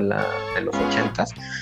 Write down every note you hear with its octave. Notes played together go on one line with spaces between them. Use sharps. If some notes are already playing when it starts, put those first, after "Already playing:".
A4 C#5
G#3 B3 C#4 F4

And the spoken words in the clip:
la, de los ochentas,